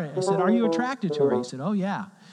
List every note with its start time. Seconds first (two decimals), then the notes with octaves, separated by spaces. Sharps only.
0.17 F#3
0.27 G3
0.38 F#3
0.48 F#3
0.63 E3
1.10 D3
1.20 C#3
1.31 B2